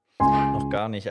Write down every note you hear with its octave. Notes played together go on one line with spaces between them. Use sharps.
C#2 G#5 C6